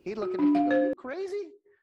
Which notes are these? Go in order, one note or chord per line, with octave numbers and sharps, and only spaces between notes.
F#4
D4
F5
C5